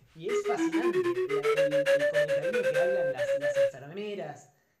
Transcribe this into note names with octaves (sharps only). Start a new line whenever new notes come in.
G#4
G#4
E4
E4
F4
F#4
F4
F#4
G#4
A4
C#5
C#5
C#5
D5
D5
C#5
C5
B4
C5
C5
D5
C#5
D5
C#5